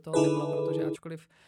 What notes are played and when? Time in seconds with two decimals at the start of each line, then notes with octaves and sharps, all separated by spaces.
0.13 D3 D#4 E4 G#4 A4 B4